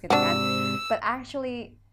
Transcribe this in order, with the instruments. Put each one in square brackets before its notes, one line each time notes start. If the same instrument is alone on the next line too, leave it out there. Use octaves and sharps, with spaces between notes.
[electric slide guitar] G#2 C3 D5 [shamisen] D4 F#4 [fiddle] E6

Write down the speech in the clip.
gitu kan. But actually